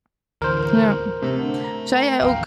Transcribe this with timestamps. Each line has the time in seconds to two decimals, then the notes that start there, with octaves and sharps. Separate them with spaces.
0.42 D2 A2 E3 A#4 C5
1.22 C3 A3
1.39 D3
1.64 A#5
2.21 A1 D#2 F3 F5 G5 A#5